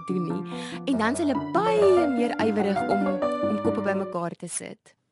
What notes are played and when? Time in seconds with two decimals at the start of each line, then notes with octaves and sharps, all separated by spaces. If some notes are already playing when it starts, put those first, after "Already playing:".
Already playing: D6
0.09 D3
0.30 F3
0.52 B3
0.72 F3
0.93 F#2
1.13 F#2
1.35 D3 B5
1.55 F3
1.66 C#5
1.77 F#2
1.82 D5
1.97 B3 F5
2.17 D4
2.39 G#2
2.60 F#3 F#5
2.76 B3 F5
2.91 F5
3.01 D4
3.06 C#5
3.22 B3 D5
3.43 G#2
3.64 G#2
3.86 F#3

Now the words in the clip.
doen nie. En dan is hulle baie meer ywerig om om koppe bymekaar te sit.